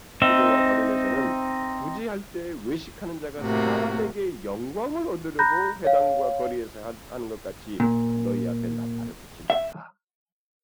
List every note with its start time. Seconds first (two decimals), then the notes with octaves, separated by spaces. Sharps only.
0.22 C4 D#4 E5
3.40 A2 C3 A#3 F#4
5.39 A#5 B5 F#6 G6 A#6
5.84 C#5 F5
7.80 A#2
9.50 E5